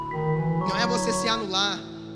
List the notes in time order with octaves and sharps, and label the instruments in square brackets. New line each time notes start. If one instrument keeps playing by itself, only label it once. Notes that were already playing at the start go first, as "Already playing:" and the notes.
Already playing: [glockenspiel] B5
[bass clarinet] D#3 [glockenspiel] B6
[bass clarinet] E3 [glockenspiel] B5
[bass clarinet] F#3 [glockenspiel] C#6
[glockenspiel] G#6
C#6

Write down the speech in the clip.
Não é você se anular.